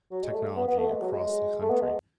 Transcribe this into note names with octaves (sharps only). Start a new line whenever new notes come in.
F#3
G#3
A3
B3
B3
A3
G#3
F#3
G#3
A3
B3
G#3